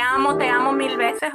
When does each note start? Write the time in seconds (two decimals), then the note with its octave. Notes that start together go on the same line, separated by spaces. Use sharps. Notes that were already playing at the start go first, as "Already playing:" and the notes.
Already playing: G2
0.11 G4
0.29 E3 A#3 D4 G4
0.39 A4
0.50 G4
0.61 A4
0.71 G4
0.81 A4
0.92 G4
1.02 A4